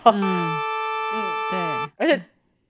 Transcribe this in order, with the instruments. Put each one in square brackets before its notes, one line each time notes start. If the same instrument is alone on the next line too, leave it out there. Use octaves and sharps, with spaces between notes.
[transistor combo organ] A4 D6